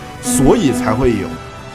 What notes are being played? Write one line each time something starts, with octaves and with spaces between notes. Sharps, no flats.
B3
B3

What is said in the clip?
所以才会有